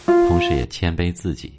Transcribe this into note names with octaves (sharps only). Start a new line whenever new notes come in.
F4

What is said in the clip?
同时也谦卑自己。